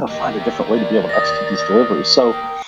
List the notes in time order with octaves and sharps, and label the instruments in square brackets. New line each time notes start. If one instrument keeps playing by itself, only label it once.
[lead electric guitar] A#3 G4 [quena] D#5
[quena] E5
D5
[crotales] D#6 A#6
[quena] G5